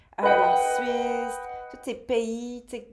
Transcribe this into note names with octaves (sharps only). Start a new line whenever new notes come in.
B4 D#5 F#5 G5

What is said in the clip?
euh, la Suisse, tous ces pays